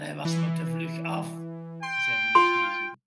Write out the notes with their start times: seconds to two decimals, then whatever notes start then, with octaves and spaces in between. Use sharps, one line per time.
0.25 E3
1.83 G5 C6
2.35 F4 C6